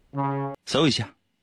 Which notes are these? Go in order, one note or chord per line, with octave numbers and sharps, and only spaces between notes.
C#3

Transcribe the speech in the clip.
搜一下，